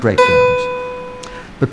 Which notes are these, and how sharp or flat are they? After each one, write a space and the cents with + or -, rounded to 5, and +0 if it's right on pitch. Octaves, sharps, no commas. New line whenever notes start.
B4 +15